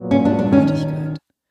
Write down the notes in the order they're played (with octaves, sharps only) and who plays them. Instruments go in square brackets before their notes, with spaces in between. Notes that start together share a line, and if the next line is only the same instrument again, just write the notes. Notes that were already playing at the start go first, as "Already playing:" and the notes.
Already playing: [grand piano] A#2 F#3 B3
[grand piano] A#2 [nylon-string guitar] C#4
[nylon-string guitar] D4
[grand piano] F#3
[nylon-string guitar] D4
[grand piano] D#3 [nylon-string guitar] C#4